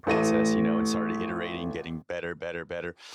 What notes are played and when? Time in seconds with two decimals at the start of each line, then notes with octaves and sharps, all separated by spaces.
0.07 A1 A3 A#6 D#7